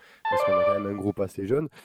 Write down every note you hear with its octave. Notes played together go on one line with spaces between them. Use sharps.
A5
C5
D5